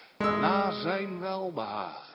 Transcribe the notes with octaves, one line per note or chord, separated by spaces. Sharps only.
G#3 E6